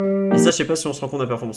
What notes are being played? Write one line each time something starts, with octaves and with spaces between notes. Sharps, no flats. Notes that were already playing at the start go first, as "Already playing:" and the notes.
Already playing: G3
F3 A#3 D#4 G4